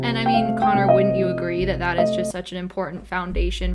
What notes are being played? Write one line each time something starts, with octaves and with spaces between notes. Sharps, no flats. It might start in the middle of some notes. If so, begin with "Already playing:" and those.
Already playing: C3 F3
G5
A3 F5
G5
C3
D#5
F3
C3
A3 D#5